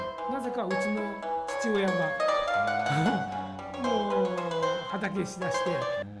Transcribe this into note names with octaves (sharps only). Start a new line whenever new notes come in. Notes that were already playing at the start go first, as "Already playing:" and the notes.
Already playing: E4 C5
E3
B3
G#3 C#5
E4
E3
D3 C#5
D3
C#5
A#3
D#5
G3 D5
F5
D3
F#5
D3
F#5
C#3 F#5
C#3
G3
C#5
E3 C5
C#3 B4
C#5
C#3 C5
B4
C4 C5
C#3
G3
E3 C#5
C5
C4 C#5
D5